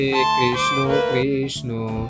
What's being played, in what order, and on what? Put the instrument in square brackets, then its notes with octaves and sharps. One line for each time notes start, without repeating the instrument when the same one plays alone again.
[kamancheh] A5 C6
C5 D6
A#3 B4